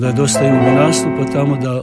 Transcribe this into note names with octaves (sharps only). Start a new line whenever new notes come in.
A2
C5 E5
F#3 A3 C4
F#5
C5 E5